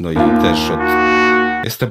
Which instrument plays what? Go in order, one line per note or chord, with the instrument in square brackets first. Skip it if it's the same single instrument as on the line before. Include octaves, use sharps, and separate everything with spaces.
[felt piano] D#2 F4
[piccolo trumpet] F#4